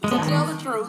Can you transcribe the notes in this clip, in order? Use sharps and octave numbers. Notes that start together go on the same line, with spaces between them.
G#3
B3
D#3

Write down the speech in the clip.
to Yeah. tell the truth.